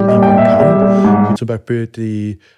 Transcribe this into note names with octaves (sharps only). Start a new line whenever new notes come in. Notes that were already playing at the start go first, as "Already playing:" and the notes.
Already playing: G3
D#5
A#2
G5
A#2 E5
G3
G3
G#2